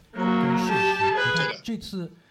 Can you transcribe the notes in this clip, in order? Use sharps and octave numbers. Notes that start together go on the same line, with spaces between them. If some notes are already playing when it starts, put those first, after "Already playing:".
F#3 A#3
G4 A5
G#4 B4